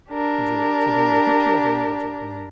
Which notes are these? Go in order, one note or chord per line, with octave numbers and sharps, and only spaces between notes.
D4 G4 A#4